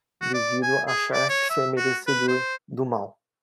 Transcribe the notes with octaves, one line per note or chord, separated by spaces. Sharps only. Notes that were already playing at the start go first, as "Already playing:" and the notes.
F#4
D5
G#5
G#4
D5
C#5
E5
F#4
B4
C5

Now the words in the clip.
devido a achar que você é merecedor do mal,